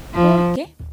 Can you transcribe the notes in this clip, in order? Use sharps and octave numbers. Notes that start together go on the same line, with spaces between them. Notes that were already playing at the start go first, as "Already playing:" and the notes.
F3